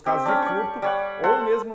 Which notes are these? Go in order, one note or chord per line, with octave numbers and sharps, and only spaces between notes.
C4 G4
C#4 D4
D5 C#6
G3 C#5 F#5
A4 C5 F#5